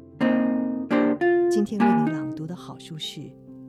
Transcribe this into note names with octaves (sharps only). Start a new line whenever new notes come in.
A#3 C4 D#4
A#3 D4 G4 C5
F4
A#3 G4 G#5
D#4